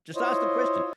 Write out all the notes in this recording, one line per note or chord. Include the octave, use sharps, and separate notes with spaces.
E4 F4 C5 C#5 D#5